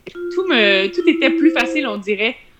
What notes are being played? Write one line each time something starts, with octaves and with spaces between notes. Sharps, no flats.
F4
F4
E4
C5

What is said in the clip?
tout, me, tout était plus facile, on dirait.